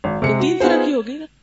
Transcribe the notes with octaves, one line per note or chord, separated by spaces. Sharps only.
G#1
C3 G#3 C#7
F#4
B3 D#4 F4 G#4 C5